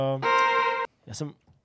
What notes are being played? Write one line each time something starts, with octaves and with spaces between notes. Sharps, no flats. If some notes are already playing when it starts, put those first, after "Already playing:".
A#4 C5